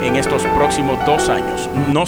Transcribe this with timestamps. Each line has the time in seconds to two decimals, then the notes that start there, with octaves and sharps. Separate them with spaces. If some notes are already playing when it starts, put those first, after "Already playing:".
Already playing: F#2 E3 A4 B4 A5
0.08 G4 G5
0.26 A4 A5
0.45 A4 A5
0.63 G4 G5
1.00 F#5
1.09 G5
1.18 F#4 F#5
1.76 D3